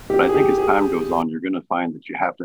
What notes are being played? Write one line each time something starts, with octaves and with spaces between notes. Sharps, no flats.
G4
G#4
G4
G#4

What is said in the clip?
but I think as time goes on, you're going to find that you have to